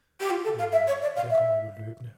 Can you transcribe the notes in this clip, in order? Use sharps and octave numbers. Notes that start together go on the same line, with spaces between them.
G4
F4
A4
F5
E5
C#5
D5
F5
E5